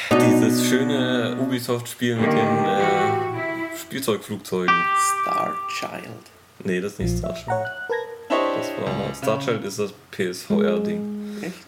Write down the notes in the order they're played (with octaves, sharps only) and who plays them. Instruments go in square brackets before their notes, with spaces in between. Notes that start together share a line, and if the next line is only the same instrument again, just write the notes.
[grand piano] B2 D4 [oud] D#4
[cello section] D3 D#3 A#3 [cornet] G4
[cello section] E3 F#4
E4
[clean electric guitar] G4
[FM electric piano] A#1 F3
E5
C#5 F#5 A#5
F#6
A#4 B4 A5 G#6 A#6
[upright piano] D4 E4 G4 C5 C#5 D#5
C#2
C#3
[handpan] G#3